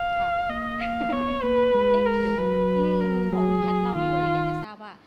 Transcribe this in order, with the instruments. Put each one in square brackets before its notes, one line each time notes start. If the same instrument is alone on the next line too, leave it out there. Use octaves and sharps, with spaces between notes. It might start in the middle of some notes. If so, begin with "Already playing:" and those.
Already playing: [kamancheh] F5
[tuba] A#3 [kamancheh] D#5
[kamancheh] F5
[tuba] B3 [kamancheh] C#5
[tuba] A#3 [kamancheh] B4
[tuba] G#3
[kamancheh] A#4
[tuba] F#3 [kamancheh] B4
[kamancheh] A#4
[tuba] F#3 [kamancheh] G#4
[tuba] F#3
[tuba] D#3 [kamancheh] F4